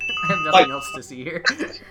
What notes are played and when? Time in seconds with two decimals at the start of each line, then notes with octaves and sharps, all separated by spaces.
0.01 E7
0.09 F#7
0.17 D#6
0.25 E7